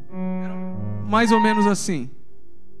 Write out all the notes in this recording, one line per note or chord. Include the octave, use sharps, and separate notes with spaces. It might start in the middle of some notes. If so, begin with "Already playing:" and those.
F#3
G#2
A#5